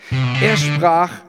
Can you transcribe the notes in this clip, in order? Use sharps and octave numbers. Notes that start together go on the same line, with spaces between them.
C3
B2
C3
D3
D3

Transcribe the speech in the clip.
Er sprach,